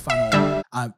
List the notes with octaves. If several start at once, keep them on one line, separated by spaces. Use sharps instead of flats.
E5
D3 G3 E5